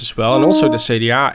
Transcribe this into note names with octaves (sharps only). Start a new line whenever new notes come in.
D#4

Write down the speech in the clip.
as well, and also the CDA.